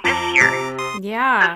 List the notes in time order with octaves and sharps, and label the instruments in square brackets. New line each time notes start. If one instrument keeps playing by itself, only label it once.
[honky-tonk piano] F2 [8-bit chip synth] A#5 D6
[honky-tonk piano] C3 [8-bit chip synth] A#5 D6
[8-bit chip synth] C6 D#6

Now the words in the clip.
this year. Yeah.